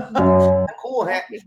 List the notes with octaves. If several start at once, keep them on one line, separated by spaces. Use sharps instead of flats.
F#2